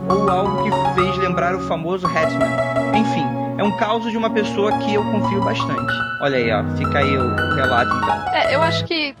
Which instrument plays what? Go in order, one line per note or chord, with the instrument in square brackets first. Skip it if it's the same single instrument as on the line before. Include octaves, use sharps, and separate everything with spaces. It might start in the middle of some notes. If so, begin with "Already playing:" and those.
Already playing: [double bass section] D#2 C#3 F#3 C#4
[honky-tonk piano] C#6
D#6
B5
B5
A#5
G#5
D#6
[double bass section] B2 A#3 C#4 [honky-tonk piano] C#6
[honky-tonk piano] E5
E5
E5
E5
G#5
A#5
[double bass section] A#2 A#3 C#4
[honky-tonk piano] G#5
A#5
B5
B5
C#6
E6
F#6
E6
[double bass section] F#2 D#3 G#3 B3
[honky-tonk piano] E6
E6
E6
F#6
E6
F#6
E6
C#6
A#5
G#5
F#5
[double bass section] G#2 E3 G#3 [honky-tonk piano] E5
[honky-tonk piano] E5